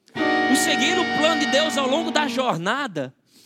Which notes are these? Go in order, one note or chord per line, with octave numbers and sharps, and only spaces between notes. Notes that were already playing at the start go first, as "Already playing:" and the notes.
A#3 D4 D#4 F#4 G#4 A#4 F#5